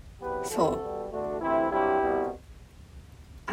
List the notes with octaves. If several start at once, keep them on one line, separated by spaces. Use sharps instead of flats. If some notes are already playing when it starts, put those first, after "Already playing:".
E2 C3 F#3 B3 G4 B4
G2 E3 G3 C4 F#4 A4
B2 G3 B3
E2 D3 A3 D4 F#4
D2 C3 E3 C4 E4
G2 F#3 C4 E4 G4
C2 B2 G3 B3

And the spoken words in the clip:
そう。